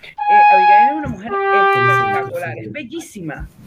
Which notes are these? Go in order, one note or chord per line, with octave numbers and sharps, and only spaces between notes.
G#5
G4